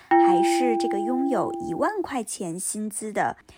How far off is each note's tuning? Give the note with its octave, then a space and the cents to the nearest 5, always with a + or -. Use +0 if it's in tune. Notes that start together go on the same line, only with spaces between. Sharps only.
F4 -45 G5 +15